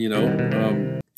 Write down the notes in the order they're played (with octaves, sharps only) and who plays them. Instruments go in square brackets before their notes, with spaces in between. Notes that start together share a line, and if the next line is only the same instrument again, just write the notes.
[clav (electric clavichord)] C3 [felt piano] D#3 G3 C4 E4
[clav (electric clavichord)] B2
B2
C3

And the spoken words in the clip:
You know, um,